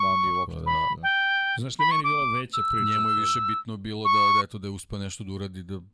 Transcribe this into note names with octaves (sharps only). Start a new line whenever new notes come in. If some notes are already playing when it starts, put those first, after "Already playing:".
Already playing: C#6
B5
G5
B5
C#6
D6
E6
C#6